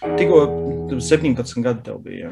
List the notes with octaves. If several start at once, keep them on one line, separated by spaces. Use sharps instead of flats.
E2 D#4 G#4 D5 F#5